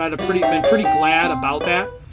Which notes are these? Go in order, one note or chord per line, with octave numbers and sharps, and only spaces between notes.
G3 F4 F#4
D#4 G4 C5 E5
G#4 C#5 F5
D#4 G4
C4
B4 B5